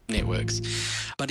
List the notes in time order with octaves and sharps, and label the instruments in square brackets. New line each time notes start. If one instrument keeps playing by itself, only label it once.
[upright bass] A1 F4